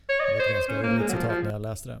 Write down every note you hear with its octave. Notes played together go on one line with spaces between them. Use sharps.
C#5
D#5
C#5
C5
C5
C#4
A#3
G#3
F#3
F3
F3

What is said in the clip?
Det var ett ganska roligt citat när jag läste det.